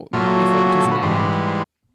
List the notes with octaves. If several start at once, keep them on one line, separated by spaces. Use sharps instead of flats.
A#2 F#3 A3 F4
F#4
G#4
A4
B4
G#2 E3 G3 C5
C5